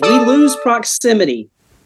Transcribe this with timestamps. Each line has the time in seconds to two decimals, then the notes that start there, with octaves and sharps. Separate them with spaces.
0.02 A4 D5 A5 D#6 E6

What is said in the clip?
we lose proximity,